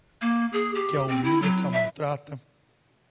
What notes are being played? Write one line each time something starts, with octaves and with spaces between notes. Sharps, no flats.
A#3
G#4
G4
C4
E4
F#3
E5